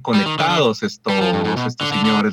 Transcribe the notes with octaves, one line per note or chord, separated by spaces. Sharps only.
G3
D#3
D3
D3
G3
F3
G2
G#2
B2
D3
D3
D3